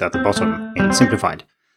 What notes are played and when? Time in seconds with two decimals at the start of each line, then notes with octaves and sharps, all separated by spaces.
0.14 C4
0.36 A3
0.80 G3
0.90 C4
1.01 C4